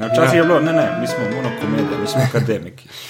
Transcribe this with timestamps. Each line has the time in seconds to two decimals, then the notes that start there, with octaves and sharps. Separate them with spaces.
0.02 E5
0.28 A#4
0.42 D#4
0.66 E5
0.81 F3
1.09 B4
1.31 A4
1.44 A#3
1.61 D3
1.78 G#4
1.92 G#4
2.05 E5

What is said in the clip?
ne. Včasih Ja. je bilo, ne, ne, mi smo monokomedija, mi smo akademiki.